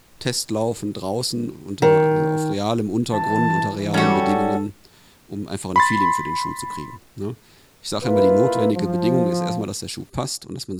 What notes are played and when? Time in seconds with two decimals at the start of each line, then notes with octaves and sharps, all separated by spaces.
1.82 D#3
3.13 E3 A5
3.94 G3 C#4 F#4 A4
5.76 B5 C6 A6
8.03 A#3 E4 F4 B4
8.73 F3